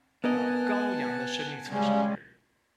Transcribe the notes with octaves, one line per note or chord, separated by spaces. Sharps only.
B3 A#4 D#5 F#5 G#5 A5
C#3 G3 G#3 C#4